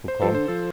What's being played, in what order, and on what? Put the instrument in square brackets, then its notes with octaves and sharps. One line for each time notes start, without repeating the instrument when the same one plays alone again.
[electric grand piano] C5
[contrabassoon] F3 [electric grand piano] A4
[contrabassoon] D3 [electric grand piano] C5
[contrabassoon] F3 [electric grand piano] A4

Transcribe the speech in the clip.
bekommen.